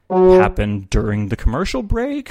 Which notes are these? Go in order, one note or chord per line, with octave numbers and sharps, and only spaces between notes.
F#3